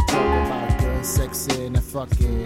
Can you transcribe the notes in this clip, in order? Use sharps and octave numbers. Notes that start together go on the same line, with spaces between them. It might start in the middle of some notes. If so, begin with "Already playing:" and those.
G#3 C#4 F4 G4 G#4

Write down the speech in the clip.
talk about guns, sex, and the fucking